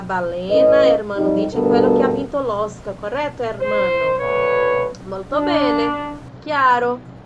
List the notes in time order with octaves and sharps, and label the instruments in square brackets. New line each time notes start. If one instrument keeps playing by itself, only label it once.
[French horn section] A2 C#4 B4 D#5
F2 G3 D#4
D2 G2 B2 B3 A4 A#4
[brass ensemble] C5
D2 B4 C#5
D4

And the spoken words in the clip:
Balena. Hermano dice quello che ha vinto l'Oscar, corretto, Hermano? Molto bene. Chiaro